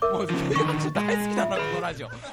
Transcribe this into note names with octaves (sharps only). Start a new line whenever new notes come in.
A#4 E5 D6
C#3 F3
D3 D#3 C#6
G#3
F4 E5
G#4 B4 B5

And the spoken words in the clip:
もう悠々白書大好きだなこのラジオ。